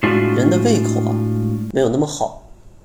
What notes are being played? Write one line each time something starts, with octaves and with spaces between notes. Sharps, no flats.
A2 G#3 D4 F4 F#4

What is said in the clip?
人的胃口啊没有那么好。